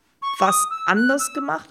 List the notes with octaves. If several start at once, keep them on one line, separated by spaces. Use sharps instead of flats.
C#6
C#6
D#6
E6
F#6
E6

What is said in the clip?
was anders gemacht.